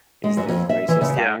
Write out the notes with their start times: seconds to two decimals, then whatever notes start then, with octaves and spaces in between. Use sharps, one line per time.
0.24 G#3
0.37 F#2
0.49 F2
0.69 E5
0.88 E3
1.01 C#3